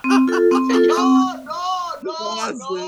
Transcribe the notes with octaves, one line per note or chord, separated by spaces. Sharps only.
C4
F4 A4
C4
F4 A4
C4